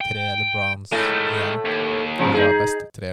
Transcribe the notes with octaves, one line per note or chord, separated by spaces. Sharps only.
G5
A2 G#3 A3 A#4
D#2
C3 F3
D#4 G#4